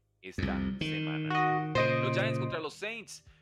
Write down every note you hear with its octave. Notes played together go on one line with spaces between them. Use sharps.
C2 F2
D#3
F#4 D#5
A#2 C#3 C5 D#5